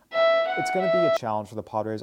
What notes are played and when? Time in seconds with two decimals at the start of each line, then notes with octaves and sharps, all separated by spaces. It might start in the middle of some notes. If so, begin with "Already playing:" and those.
0.13 E5
0.47 F#5
0.81 E5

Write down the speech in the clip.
it's going to be a challenge for the Padres.